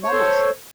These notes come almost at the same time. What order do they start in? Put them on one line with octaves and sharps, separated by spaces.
C#5 C5 A4